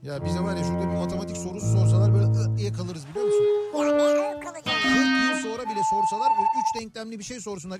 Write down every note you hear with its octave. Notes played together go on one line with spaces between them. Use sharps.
F2
A1
G#4
D4
D#4
C4
A5